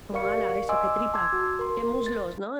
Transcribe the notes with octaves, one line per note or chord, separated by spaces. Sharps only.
G4 A#4 D5 F5 C#6 C#7
D#5 G#5 C6 D6 E6
A5 C6 D6 E6 G#6
F#4
A#4 C6
A6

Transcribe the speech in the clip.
Como, ala, eso, qué tripa, qué muslos, ¿no?